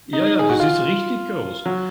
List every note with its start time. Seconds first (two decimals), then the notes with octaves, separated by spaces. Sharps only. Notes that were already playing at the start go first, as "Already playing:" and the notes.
0.13 D#4
0.39 G#4
0.49 F#4
0.60 F4
1.66 F#3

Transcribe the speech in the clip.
Ja, ja, das ist richtig groß.